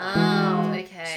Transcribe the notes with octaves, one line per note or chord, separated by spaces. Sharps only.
E3 G#3 F#4